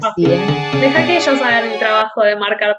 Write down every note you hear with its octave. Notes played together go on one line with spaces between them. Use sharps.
C#3 G#4 D5 F#5 A5
D3
C#3
B2
F#4 C#5 G#5